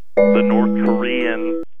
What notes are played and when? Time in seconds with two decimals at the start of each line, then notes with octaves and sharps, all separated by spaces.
0.17 G#3 B4 D5
0.51 E4
0.86 B4
1.21 E4